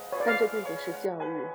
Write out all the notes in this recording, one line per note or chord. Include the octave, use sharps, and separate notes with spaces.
C#5
D5
F5